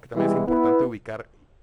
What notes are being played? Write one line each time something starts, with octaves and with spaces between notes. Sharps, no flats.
E3 G3 G#3 B3 E4
B3 E4